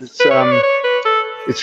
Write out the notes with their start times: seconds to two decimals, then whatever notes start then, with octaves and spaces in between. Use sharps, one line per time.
0.20 B4
0.31 C#5
0.42 D5
0.52 C#5
0.63 C#5
0.84 B4
1.05 A4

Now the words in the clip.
it's um, it's